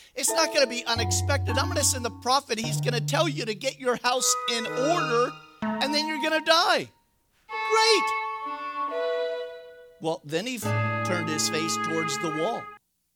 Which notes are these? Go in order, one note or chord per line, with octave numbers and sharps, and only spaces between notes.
E4 A4 E5
F#2 D4 F4 F#5
C#4 D#4 C#6
D3
B4 D#6
D#3 A4 D#6 F6
A3 A#5
A4 C#6
D4
B4 E5
A2 D4 G#4
G#4